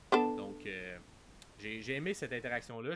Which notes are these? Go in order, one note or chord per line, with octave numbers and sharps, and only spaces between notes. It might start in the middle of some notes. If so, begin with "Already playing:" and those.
B3 D4 A4